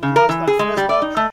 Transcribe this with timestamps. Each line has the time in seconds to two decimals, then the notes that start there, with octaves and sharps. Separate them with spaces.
0.03 C#3
0.16 A#4
0.29 E3
0.47 G#4
0.59 G#3
0.77 G3
0.89 D5
1.02 D#4
1.17 A3